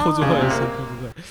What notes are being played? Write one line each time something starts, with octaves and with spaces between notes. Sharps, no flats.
C#3
A#2
C3
A#3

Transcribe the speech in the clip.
互助会是互助会，